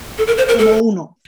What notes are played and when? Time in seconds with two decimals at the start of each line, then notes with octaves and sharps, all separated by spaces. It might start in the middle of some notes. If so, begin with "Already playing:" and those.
0.18 A4
0.27 A#4
0.38 C5
0.49 A#4
0.59 A4